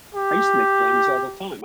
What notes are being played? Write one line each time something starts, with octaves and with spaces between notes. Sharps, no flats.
G4